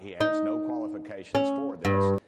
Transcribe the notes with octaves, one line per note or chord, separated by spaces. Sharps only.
D#4
C#4
G2